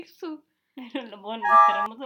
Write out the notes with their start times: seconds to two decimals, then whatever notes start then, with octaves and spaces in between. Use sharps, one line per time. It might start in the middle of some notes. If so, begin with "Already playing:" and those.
1.41 A#5
1.44 G#5
1.47 E5
1.50 D6